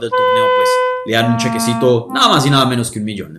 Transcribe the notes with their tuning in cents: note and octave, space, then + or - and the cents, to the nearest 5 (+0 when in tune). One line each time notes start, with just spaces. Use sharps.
B4 +40
A#3 -30
C4 -10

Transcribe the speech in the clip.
del torneo, pues, le dan un chequecito nada más y nada menos que un millón.